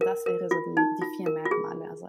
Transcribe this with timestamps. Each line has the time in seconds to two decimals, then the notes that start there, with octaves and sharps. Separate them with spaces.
0.01 A#4
0.26 A#4
0.51 F4
0.77 D#4
1.02 F4
1.26 A#4
1.45 F4
1.51 G#4